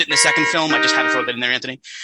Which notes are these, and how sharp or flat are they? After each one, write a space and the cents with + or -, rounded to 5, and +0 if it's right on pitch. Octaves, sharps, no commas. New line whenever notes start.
A#4 +0 C#5 -45 B5 -20
D#4 +0 G4 -5 A#4 +15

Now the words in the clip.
it in the second film. I just had to throw that in there, Anthony.